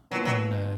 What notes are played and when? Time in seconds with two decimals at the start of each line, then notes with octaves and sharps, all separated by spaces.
0.10 B2 F#3 A#3 F4
0.25 F#3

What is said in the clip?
gewoon eh,